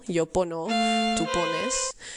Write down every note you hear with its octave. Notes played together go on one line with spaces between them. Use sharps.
A3 F5
B4 C5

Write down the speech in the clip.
Yo pono, tu pones.